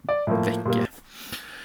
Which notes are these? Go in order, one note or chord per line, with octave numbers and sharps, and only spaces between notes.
D5
A2 F3 A#3
A#2 G3 A#3